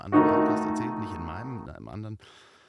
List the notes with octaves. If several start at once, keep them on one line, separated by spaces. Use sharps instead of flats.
D#3 A3 D#4 F#4